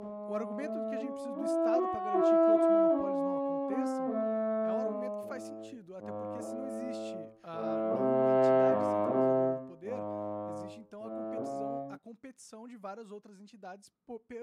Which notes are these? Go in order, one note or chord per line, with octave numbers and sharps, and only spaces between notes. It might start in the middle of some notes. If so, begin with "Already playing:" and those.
Already playing: G#3
A3
C#4
E4
F#4
E4
E4
C#4
C4
A3
G#3
A2
G#2
A2
A2
C3
G#2
C3
G#2
A2
C#3